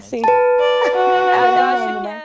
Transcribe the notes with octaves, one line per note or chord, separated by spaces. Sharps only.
B4 A5
D5
F#4